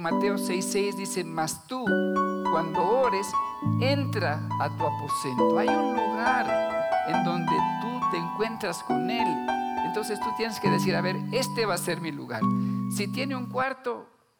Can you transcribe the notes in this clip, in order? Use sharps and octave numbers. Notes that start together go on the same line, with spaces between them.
G3 B3 D4 G4 D5 B5
G3 D4 F#4 C#5 F#6
C#6
B5
A5
B5
C#6
A2 E3 A3 D4
B5
A5
C#6
A3 E4 B4 D5 B5
G5
A5
G5
E5
E5
F#5
E3 G3 B3 G5
B5
A5
C#6
B3 D4 F#4 F#5
A5
G5
A5
B5
D3 G3 D4 B5
B2 G3 B3 C#6